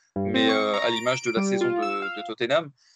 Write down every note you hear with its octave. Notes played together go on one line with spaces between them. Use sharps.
G2
C4
C#6
A#5
D7
G3
F4
E6
F5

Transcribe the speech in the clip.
mais euh, à l'image de la saison de, de Tottenham.